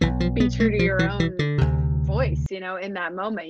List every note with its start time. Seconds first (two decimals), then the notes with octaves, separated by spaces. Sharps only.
0.01 B1 B2 E3
0.20 F3
0.40 B3
0.60 A3
0.79 F3
0.99 E3
1.20 E3
1.39 D3
1.58 D2 C3